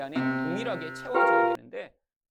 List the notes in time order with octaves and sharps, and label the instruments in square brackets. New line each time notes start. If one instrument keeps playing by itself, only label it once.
[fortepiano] C3
[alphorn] F4 [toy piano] G4 B4 G5 [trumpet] A#4